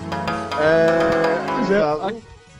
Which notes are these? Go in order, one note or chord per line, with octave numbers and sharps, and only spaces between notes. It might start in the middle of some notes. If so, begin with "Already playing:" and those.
Already playing: F#2 E3 A3
C#3
C#3
C#3
D#3 G#3 C#4 F#4 C5
C3
C#3
C3
C#3
E3